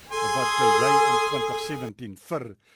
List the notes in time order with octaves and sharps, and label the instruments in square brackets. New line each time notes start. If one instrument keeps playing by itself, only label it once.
[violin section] G#4 [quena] A4 [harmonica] G#5 C6